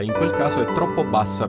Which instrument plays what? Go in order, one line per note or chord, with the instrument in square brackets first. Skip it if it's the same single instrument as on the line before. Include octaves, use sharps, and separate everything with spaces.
[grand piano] D5
G2 B4
G2 A4
D4 A5
G3 B5
G3
G2